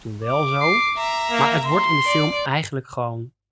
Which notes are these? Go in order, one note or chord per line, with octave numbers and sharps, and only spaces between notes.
D6
C7
E5 A#5
A#3
C6
D5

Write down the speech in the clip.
toen wel zo. Maar het wordt in de film eigenlijk gewoon